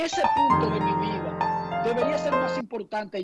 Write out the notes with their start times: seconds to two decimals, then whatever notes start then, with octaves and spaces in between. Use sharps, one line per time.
0.13 G5
0.24 A5
0.37 A#5
0.50 F1 F2 D#3 C6
0.81 A#5
1.41 A5
1.71 F5
2.01 D#5
2.32 C5